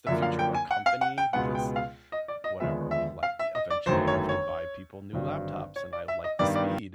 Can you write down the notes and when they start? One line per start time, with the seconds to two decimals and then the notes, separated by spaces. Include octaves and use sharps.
0.07 F#2 D3 F3 A#3 E5
0.22 F5
0.39 G5
0.54 G#5
0.71 F#5
0.86 F5
1.01 F#5
1.18 G5
1.33 C#2 B2 G#3 B3 F#5
1.55 G5
1.76 F5
2.12 D#5
2.28 D5
2.44 D#5
2.60 D#2 D3 F3 G#3 B3 E5
2.91 E5
3.23 F5
3.39 E5
3.55 D#5
3.70 D5
3.86 G1 F#2 D#3 F#3 A3 C5
4.07 C#5
4.29 C#5
5.13 G#1 G2 D3 F#3
5.76 C#5
5.93 D5
6.08 E5
6.24 D#5
6.39 G2 D#3 G3 B3 D5
6.55 D5